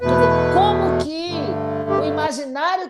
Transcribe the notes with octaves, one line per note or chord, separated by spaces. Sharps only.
E2 B2 A3 B4
G2 D3 A3
G4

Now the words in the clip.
Quer dizer, como que o imaginário